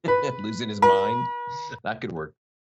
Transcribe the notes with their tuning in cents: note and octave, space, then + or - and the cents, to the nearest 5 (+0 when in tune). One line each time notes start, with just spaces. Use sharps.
B4 +5
B4 -45